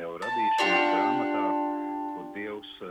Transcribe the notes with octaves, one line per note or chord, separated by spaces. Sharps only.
A5
D4 F4 G4 F#5